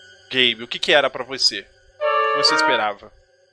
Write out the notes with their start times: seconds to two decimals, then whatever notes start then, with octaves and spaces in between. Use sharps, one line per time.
2.01 A4 C#5 D5
2.47 D#4 A#4